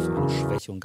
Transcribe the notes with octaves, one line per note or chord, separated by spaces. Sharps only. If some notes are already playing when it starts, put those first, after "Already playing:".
Already playing: E2 F#3 A#4
C#3